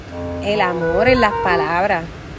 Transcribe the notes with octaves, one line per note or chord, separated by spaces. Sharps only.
F2
E3
B4
C5
A#4
G4